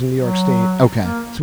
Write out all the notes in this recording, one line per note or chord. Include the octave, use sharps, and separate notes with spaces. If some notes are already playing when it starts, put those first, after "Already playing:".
F#3
A#3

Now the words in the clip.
in New York State Okay. so